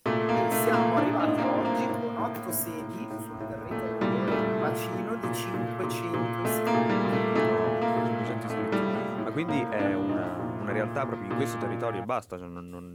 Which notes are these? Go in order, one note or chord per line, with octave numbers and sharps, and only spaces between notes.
A#2 A3
A#3
A#2
A3
A#2
A#3
A2 D4
D#4
A2
A#3
C4
A2
A#3
A2
A2
A2
A2
A2
A2
A#2 A3
A#2 G3
G3
A#2 A3
A#2
A#2
A#2
A#2
A#2
A#2
A#2 A3
A#3
A#2
G3
A#2
A3
A#2 A3
A#2
A#3
A#2
A2
A3
A2
G3
A2
G3
A2
A2 A#3
A2 D4
A#2 D#4
A#2
A#2
A#2
A#2
A#2